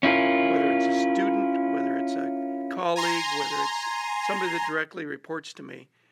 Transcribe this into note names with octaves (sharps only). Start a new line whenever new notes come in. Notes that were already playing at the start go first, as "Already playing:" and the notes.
C#4 E4 F4 A#4
G#5 A#5 C6